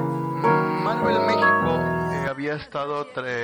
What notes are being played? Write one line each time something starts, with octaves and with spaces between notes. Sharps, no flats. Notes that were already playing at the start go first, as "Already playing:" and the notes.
Already playing: C#3 E3 A#3 B4
D#3 F#3 A#3 C#4 A#4 C#5
G#2 F#3 C#4
E5
D#5
C#5 E5
E2 B2 F#3 B3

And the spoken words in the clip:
Marvel México eh, había estado